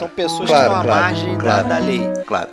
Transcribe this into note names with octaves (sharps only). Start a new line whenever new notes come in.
E3 G#5
A#3
F#5
G#2
E5
G#2
D#5
G#2 E5 F#5
E3
G#2
A#3
B3 F#5
D#5
F#3
D#4 C#5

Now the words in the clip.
São pessoas claro, que estão claro, à margem claro, da, da, lei. Claro.